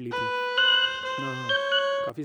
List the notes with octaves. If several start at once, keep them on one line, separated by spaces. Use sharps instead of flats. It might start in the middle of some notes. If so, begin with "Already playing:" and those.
B4
C5 F#6
C5
C#5 G6
F#6